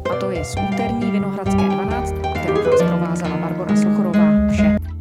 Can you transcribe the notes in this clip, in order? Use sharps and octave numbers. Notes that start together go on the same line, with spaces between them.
C5
B2 D5
F5
G3 G5
F5
G5
G3 F5
G3 G5
G#5
G5
D#2 G5
G5
D#2 F5
G4
G#4
B4
C5
F3 D5
D#2
G#3
G#3
G#3 F5